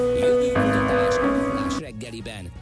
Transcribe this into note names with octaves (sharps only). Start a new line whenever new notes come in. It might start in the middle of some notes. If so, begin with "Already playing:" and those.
Already playing: B3
B3
G#1
B3
C#4